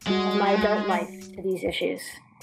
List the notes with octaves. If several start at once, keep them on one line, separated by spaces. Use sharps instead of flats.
G3 G#3 F#4